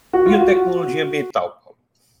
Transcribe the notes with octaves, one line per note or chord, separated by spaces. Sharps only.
F#4
F4
F#4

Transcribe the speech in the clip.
Biotecnologia ambiental?